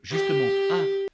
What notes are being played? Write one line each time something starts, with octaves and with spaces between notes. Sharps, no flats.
G4